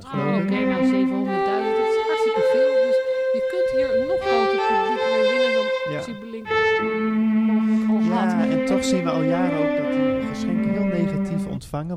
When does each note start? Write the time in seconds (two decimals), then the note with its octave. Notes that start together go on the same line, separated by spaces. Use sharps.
0.12 G3
0.49 C4
1.24 G4
1.61 A4
2.36 C5
3.11 C5
4.23 G4
4.60 A4
4.98 C5
6.46 A4
6.84 A3
7.96 A3
8.33 C4
9.08 C4
9.45 D4
9.83 C4
10.20 A3
10.56 G3